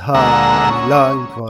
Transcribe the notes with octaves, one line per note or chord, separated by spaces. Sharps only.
D2 G#3 A#3 F#5 A#5 E6
C#4